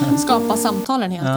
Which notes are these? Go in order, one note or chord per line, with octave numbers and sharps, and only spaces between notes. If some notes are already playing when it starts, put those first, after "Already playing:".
Already playing: D4
D4
A#3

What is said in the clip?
Skapa samtalen helt Ja.